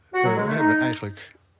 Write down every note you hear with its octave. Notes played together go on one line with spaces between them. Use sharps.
F#4
F#3
G#3
A3
D#4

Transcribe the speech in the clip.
we hebben eigenlijk.